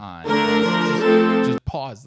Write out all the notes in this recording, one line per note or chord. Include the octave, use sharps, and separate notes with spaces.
D3 A3 D4 A#4
F3 A3 D4
F3 A3 C4 A4